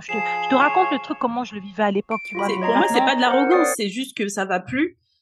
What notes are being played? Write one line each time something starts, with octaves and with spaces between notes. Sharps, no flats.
F3 G#4 C7 E7
F4 C#5
D7
F4 F#4 B5
C#5 D#5 A#5 C7
A#4 C5 F#5
C4 C#5 D5 G5 D#6 C7